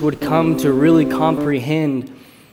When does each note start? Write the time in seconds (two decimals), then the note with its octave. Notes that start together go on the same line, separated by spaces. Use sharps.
0.21 D3
0.28 C3
0.36 B2
0.44 C3
1.37 D3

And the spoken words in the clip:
would come to really comprehend